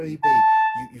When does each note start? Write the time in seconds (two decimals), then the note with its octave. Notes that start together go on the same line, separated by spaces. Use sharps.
0.23 A5